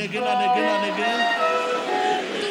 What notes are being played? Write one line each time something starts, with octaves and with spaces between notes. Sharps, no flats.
B3
D#4 B5
F5 A#5
B4 E5
F#4 G#4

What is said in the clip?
again and again and again. Tu